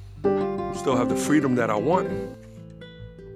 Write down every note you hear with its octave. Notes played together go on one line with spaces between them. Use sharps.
G3 D4 G4
F4
F4
F4
C4 D4
G3
G3
D4
E3
E3
G3
G3